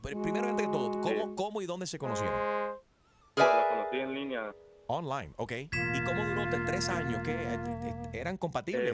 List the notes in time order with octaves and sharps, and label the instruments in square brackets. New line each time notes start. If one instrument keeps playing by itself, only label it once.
[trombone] G#3 [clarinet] F#4
[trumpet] G#3 [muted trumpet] C5
[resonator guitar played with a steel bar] G#4 A#4 B4 D5 E5 G#5
[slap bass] E1 A2 [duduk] A#3 [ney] F4 [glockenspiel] G#6 B6 E7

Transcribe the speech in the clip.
Pero primero, antes que todo, ¿cómo, Sí. ¿cómo y dónde se conocieron? Pues la conocí en línea. Online, ok. ¿Y cómo duró tres años? ¿Qué, eh, eh, ¿Eran compatibles?